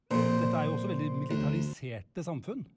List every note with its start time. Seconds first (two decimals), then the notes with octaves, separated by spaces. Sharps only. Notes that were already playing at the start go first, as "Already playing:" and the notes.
0.11 F2 A#2 C5
1.31 D2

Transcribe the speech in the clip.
dette er jo også veldig militariserte samfunn.